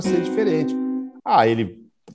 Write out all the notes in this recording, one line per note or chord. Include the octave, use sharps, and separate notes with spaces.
B3 C4 D#4 F#4 C5